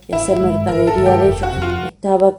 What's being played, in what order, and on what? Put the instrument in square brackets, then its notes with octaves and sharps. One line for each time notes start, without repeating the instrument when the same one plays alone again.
[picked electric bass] G#1 [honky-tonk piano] E4
[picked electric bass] G2 D#3 G#3
[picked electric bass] G#1 [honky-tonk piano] A#4
[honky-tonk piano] A4
[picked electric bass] G2 D#3 G#3
[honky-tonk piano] G4
[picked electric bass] F1
[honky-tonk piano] F#4
[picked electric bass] F2 C3
[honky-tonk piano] F4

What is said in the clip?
y hacer mercadería de ello estaba